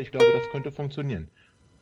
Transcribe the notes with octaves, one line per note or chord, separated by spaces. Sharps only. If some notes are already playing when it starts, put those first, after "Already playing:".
A#4